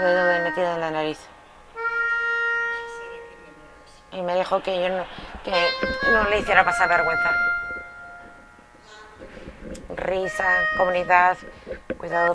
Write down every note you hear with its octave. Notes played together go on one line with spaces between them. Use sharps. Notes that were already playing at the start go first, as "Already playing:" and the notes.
Already playing: D#4
A#4
C5
C#5
F5
D#5
D#5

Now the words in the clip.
dedo de metido en la nariz. Y me dijo que yo no, que no le hiciera pasar vergüenza. Risa, comunidad, cuidado